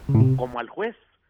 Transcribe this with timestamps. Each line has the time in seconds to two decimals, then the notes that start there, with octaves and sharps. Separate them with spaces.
0.09 C#3
0.15 A2
0.20 C3